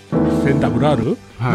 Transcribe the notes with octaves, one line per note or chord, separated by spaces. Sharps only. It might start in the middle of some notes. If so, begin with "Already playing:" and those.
E2 D#3 A3 E4 B4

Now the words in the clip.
センタブル R はい。